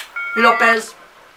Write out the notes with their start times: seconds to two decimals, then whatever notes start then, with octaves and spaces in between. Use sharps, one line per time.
0.16 F6 C#7
0.38 D6 C7
0.52 B6